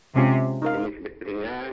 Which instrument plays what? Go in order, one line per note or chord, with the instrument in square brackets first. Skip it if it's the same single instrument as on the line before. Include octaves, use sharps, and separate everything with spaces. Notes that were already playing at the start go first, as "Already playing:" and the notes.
[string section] C3 [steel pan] G#3 C#4 F4
[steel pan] D#4 A#4 F5